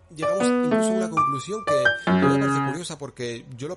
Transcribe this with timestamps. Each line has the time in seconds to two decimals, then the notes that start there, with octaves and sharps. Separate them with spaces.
0.22 D5
0.40 B3
0.71 A3
1.17 D6
1.67 D5
1.85 G6
2.07 F#2
2.22 C#3